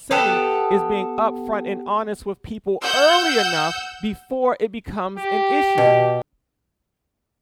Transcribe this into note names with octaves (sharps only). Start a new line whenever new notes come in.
B3 G4 A4 F#5
F#5 E6 G6
G4
B2